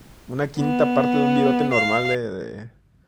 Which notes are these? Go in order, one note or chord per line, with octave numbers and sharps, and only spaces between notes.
B3
F5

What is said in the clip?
una quinta parte de un virote normal de, de,